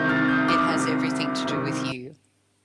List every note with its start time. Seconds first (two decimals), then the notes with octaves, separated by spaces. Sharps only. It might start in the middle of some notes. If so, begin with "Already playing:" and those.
Already playing: C2 C3 D#3 G6 A#6
0.09 F6 A6
0.28 D#6 G6
0.48 D6 F6
0.67 C2 C3 D#3
1.44 C2 C3 D#3